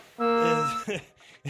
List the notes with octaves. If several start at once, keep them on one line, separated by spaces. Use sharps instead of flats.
A#3 E6